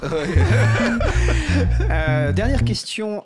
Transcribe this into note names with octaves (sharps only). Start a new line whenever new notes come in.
F2
A2
A#3
D1
A#1
F2
A#1
C3
F#2
D1
A#2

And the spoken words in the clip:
Ouais. Euh, dernière question.